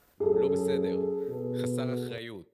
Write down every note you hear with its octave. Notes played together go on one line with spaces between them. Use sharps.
F#2 G#4 A4
B2